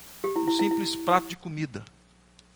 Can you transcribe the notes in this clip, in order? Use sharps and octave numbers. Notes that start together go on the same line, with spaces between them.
G4
E4
E4
E4
E4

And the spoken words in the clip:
um simples prato de comida.